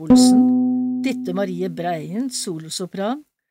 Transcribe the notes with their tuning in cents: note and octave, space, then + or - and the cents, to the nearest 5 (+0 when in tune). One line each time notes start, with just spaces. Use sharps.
B3 +35